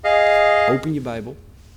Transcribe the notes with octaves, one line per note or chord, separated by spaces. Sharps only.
G#4 D#5 F5